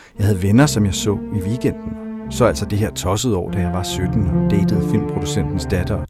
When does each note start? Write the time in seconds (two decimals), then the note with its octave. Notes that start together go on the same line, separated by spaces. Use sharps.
0.13 A#3
0.54 C2 C3 A3
0.96 A#3
1.38 A3
2.22 C2 C3
3.46 F3
3.88 D2 C3
4.29 F3
4.70 D3
5.54 D2 C3